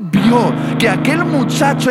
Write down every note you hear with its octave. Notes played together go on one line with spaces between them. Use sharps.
D#2 C3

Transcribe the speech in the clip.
vio que aquel muchacho